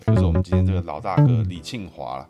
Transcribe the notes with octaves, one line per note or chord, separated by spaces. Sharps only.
A2
F#2
E2
F#2
F#2
D3
B2
A2
F#2